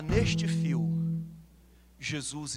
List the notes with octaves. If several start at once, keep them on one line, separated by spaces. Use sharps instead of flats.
E3 G#3